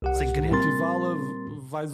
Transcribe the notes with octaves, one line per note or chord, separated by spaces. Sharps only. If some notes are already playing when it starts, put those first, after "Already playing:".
C2 G4 F#5
A#2 G3 C4 A#4 C6 A6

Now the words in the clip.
Sem querer. motivá-la, vais